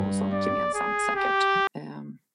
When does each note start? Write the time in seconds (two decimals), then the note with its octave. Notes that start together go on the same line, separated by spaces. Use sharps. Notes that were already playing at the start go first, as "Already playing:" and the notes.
Already playing: G2 G3
0.32 D5
0.74 G#4
1.16 G4